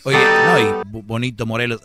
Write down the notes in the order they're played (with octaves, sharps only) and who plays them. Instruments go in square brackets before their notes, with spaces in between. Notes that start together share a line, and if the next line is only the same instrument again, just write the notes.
[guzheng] G3 B3 [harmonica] D#4 F#4 G4 [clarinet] A4 [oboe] A5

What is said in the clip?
Oye, no, y bonito Morelos.